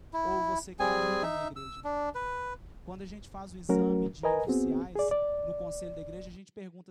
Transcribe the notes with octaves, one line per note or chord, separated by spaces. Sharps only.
E4
G3 C4 G#4 G#5
D#4 E5
E6
D4
B4
F#3 A3 C#4 F#4 A#4
A#4 B4 D#5 G#5 A#5
B3 C4 F#4 G#4
G#4 D5
D5